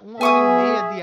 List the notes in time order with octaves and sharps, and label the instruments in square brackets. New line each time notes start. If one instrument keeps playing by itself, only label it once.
[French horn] B3 [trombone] G#4 [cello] E5 [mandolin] G#5 C#6 D#6